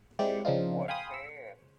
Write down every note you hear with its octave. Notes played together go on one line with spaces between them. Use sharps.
G#3 C4 E4 G4 D5
C#3 F3 C4 D4 D#4 F4
F5 G5 G#5 B5 C6 D#6
E6